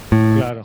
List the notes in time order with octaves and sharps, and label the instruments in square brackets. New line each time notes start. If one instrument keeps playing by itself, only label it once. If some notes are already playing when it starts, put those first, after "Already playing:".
[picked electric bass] A2